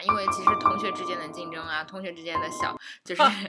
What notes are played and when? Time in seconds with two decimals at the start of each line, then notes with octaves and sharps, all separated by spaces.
0.09 D6
0.28 D6
0.47 D6
0.66 D6
2.35 C6
2.60 C6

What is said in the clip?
因为其实同学之间的竞争啊，同学之间的小就是